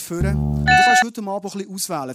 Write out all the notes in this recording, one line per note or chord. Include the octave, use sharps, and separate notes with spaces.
D2
F#5 A6 E7